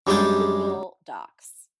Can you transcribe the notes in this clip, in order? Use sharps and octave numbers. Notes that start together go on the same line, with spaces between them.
F#2 G3 G#3 D4 D5 G5